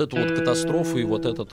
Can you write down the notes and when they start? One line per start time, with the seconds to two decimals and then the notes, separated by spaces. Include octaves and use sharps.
0.16 E3